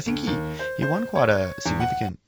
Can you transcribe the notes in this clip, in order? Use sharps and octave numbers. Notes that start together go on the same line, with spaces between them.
D2
D#2
C5
C5
C#5
E2
F#5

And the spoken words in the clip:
think he, he won quite a significant